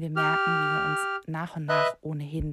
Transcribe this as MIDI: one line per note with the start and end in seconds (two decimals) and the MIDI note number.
0.16 1.16 67
0.16 1.16 89
1.69 1.87 71
1.69 1.87 75
1.69 1.87 76
1.69 1.87 90